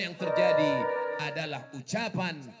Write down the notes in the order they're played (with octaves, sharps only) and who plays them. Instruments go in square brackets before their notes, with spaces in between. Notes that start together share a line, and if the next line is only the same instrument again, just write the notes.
[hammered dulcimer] C#4 D#4 [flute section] A#4 D5 [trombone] B4